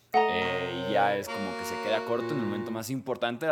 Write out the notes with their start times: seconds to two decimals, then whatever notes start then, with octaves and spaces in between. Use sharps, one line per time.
0.14 A3 D#5 F#5 A#5
0.42 C3 A#4 C#5
0.99 E4
1.28 A#3 F#4
2.17 A#2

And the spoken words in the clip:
Eh, y ya es como que se queda corto en el momento más importante de